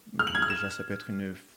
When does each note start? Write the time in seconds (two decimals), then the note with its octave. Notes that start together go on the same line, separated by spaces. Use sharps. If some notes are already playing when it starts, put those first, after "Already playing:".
0.19 F6
0.27 F#7
0.35 G#6
0.42 F6
0.50 E7